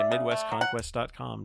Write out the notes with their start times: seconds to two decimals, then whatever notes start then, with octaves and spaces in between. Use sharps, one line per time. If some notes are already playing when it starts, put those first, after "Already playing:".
Already playing: D5 E5
0.11 C#3
0.31 A3
0.51 F#3
0.61 F#5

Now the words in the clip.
at midwestconquest.com